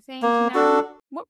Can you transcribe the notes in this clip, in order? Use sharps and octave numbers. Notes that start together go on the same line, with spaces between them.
A#3
D4 F#4 A4